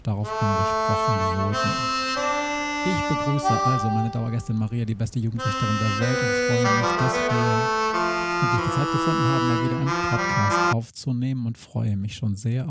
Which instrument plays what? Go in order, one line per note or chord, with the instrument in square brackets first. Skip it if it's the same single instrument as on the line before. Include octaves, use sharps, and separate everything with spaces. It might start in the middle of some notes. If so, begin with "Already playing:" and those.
[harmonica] A3
C4
D4
G4
C4
B3
G3
F3
A3
B3
A3
F3
E3
F3
G3
F3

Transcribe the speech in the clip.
darauf angesprochen wurden. Ich begrüße also meine Dauergästin Maria, die beste Jugendrichterin der Welt und freue mich, dass wir endlich die Zeit gefunden haben, mal wieder einen Podcast aufzunehmen und freue mich schon sehr